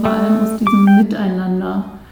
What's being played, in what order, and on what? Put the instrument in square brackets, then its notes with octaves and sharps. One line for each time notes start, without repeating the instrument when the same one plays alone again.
[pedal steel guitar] A3
D6
G5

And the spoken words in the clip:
vor allem aus diesem Miteinander